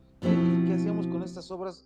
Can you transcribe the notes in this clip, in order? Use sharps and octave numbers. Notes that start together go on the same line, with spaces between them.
B2 F3 A3 C4 E4